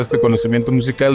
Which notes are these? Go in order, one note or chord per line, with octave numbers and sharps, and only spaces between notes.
A#4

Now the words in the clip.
este conocimiento musical,